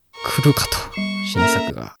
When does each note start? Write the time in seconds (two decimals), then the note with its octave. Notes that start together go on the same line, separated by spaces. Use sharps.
0.17 A#4 C#6
0.94 G3 C#6 C7 E7
1.37 A#3 C#4 A4 A#4 E5 A#5